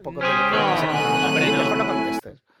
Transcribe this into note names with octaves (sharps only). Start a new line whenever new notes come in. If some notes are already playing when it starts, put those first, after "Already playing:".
C#4 G4 G#4 C5
D3 D#3 B3 D#5 C#6 B6
C3 F#3 A3 G#5 F#6 D#7
E4
G#5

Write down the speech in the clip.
poco de lo que No, vas a encontrar en la hombre, no. Mejor no contestes.